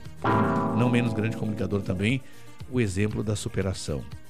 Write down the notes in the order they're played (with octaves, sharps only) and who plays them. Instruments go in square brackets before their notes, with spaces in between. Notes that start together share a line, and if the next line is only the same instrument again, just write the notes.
[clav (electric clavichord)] A2 C3 D#3 E3 G3 A#3